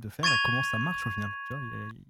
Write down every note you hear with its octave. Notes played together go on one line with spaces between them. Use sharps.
C#6 G#6 A6 D#7 F7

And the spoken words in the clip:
de faire et comment ça marche au final? Tu vois, il y,